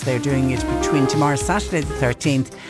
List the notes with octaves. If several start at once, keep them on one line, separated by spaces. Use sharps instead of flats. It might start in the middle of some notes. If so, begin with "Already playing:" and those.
D4
F4
D#4
F4
G4
G#4
G#4
G#4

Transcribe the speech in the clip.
They're doing it between tomorrow, Saturday the 13th,